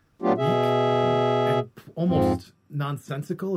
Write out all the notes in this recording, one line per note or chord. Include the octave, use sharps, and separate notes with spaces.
F#3 A3 B3 D4 F4 G4
B2 G#4 E5
F2 G#2 F3 C4